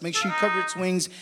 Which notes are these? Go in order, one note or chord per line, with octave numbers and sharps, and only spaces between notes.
A4
F5
D#4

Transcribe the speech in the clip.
Make sure you cover its wings.